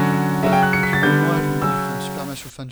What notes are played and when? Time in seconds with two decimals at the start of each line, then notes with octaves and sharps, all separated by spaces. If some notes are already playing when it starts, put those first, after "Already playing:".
Already playing: D3 F#3 C#4
0.43 C#3 F#3 C#4 E5
0.53 G5
0.63 F#6
0.73 C#7
0.83 B6
0.93 A6
1.02 D3 G3 B3 D4 G6
1.61 C#3 F#3 C#4 E6